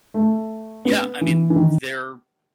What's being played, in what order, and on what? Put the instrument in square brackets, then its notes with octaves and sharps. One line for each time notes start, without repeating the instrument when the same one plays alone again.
[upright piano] A3
B3
E3
E3
D#3